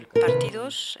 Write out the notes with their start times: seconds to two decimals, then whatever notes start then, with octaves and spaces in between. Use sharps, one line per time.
0.15 A#4
0.27 C3 D#3 B4